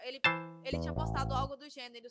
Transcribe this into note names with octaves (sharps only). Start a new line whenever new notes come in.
E3 C5 A5
E2
A1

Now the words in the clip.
Ele, ele tinha postado algo do gênero.